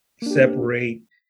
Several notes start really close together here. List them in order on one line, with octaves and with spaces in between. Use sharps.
A#3 D4 G4